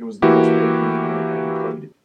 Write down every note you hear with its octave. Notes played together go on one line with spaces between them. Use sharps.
E3 A#3 E4 F#4 G4